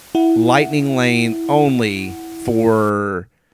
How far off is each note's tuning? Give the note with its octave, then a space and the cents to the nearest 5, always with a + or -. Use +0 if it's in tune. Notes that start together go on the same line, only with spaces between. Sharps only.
E4 +0 F#5 +0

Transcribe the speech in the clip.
lightning lane only for